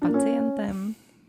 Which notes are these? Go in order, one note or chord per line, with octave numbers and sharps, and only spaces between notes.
D4
A#3
C#4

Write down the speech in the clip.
pacientem,